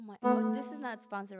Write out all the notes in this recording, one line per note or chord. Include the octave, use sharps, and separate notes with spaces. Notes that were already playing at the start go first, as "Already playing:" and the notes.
A3 B3